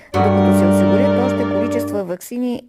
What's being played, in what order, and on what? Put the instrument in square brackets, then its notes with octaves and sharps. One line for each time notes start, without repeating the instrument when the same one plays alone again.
[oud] G2 F#4 [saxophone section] A3 A#4 D5